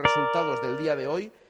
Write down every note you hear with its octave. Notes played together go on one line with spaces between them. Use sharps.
A#4 D5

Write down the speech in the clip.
resultados del día de hoy,